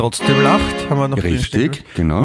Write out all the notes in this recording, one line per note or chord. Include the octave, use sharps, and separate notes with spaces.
F3 G#3 C#4 F4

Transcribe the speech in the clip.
trotzdem lacht, haben wir noch Richtig, genau.